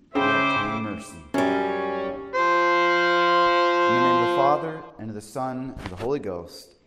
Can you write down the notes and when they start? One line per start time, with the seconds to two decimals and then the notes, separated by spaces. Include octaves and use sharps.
0.15 C#3 C#4 C5 E5 G5 D6
1.34 F#2 G3 C#4
2.35 F3 C5